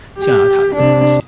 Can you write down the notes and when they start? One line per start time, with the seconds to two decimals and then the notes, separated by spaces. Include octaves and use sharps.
0.18 G4
0.75 C3 D4